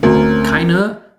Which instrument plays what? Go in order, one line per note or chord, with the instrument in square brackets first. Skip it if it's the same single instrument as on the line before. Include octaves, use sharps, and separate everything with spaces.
[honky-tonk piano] D2 [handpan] C4 C#4 A#4